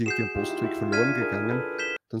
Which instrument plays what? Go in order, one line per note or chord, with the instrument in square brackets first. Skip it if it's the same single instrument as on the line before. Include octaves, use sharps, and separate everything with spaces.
[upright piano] F#4 G#4 [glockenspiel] G6 C7 E7
[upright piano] F4 G4
D#4
E4
F4
E4 F#4
F4
[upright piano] D4 E4 [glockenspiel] F6 G#6 B6 D#7
[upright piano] G#4 A#4
A4 B4
[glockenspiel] G6 B6 E7 G7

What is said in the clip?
irgendwie am Postweg verloren gegangen. Dann